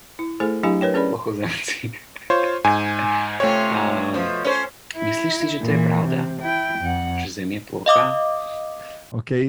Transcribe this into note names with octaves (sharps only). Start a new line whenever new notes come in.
E4
A3 E4 G#4 A4 C5 G#5
F#3 D4 E4 G4 F5 G#5
A#4 B4 C#5 G5
C#4 G#4 B4 D5 B5
F4 C5 C#5
G#2 G#5
C3 A3 C#4 F4 C#5
B2 F3
C#4 B4 C5
E4
A#2 E3
C3
E4 G5
F2 F#5
D#5 F5 D6 D#6